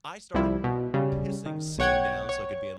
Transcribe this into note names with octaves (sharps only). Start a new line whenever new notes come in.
C2 F3 G3 E4
B2
C#3 G3
D#3
B1 C#5 F#5 G5 G#6
C#5